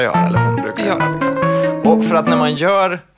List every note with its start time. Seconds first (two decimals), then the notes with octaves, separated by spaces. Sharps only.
0.14 F3 A4
0.36 A#2 A#4
0.57 C#4
0.78 E4
1.00 D#3 B4
1.21 C#4 C5
1.36 C5
1.42 E3 C#5
1.63 D#4
1.85 A3
2.06 E3
2.27 B3 D5